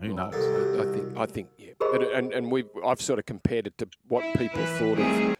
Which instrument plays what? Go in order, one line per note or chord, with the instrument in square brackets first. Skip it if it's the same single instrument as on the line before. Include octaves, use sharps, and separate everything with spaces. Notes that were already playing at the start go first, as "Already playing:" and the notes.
[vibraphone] E6
[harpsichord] C2 D#3 [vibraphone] A4
[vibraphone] F#4 G4 E6
[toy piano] G4 G#4 A#4 C5 D#5 B5
[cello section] E4
E3 B4
D#3 E3 G3 A3 C4 G#4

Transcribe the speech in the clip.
Who oh, knows? I, I, think I think yeah, and and we I've sort of compared it to what people thought of